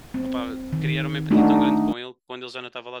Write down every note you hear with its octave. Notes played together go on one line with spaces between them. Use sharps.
C4
D#3
A3 D4 D#4 F#4